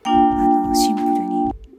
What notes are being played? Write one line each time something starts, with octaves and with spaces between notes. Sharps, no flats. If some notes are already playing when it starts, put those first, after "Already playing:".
A#3 D4 F4 G5